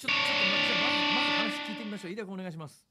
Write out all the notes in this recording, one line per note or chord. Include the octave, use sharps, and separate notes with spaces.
D4 C#5